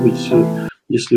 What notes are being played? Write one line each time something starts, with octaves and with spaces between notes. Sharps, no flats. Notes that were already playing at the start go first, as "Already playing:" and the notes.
Already playing: C3 E3 B3 F4
E3 A3 E4 B4